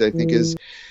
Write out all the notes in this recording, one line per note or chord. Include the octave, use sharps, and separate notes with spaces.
E3